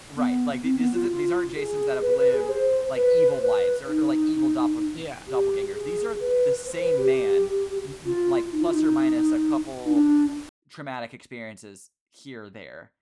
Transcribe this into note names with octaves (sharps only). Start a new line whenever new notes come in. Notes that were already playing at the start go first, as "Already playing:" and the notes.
B3
C4
B3
F4
F4
G#4
B4
B4
G#4
C5
B4
C5
B4
D#4
G4
G#4
B4
C5
B4
G4
F4
D#4
F4
D#4
D#4
D4